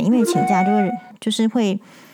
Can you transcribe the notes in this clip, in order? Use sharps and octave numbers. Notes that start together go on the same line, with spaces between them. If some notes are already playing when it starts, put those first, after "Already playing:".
D#4
A#4
F4
F#5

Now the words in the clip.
因为请假就会就是会